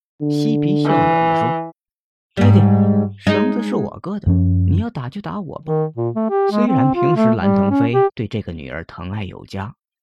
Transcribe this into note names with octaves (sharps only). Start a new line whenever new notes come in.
D3
E3
G#2 G3
G#3 D#4
F#2 F3 B3 C#4
D#3
A#2
A3
G4
G#3
C4
F4
A3
G3
C#4
G4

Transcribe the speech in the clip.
嬉皮笑脸的说：“爹爹，绳子是我割的，你要打就打我吧。”虽然平时蓝腾飞对这个女儿疼爱有加。